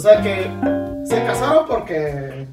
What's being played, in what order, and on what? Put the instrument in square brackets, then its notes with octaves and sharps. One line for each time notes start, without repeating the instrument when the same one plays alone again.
[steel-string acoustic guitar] G2 F4
[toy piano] C#4 D5
[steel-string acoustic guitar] B2 A#3 B3